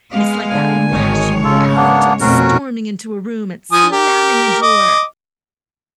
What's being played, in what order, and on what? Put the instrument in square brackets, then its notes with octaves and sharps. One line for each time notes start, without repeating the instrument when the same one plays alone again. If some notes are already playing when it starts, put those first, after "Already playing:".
[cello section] G#3 B3 F5
[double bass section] D3 [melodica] G#5
[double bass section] G#1 D#3 [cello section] G#3 C#5
[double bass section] C#3 [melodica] F4 A4
[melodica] A#3 B3 D4
[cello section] F2 A3 C4 [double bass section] B2 [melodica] C#4 F#4 A#4
[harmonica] F3 G#5 D#6
G4 A#4
D#5 D6